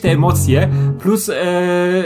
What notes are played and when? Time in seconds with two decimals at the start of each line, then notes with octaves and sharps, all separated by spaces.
0.06 C#3 A#3
0.28 F#2
0.50 C#3
0.72 C#3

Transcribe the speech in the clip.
te emocje, plus e,